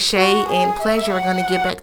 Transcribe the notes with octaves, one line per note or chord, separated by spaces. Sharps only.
F#4
G#4
E5
F#5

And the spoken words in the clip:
Shay and Pleasure are gonna get back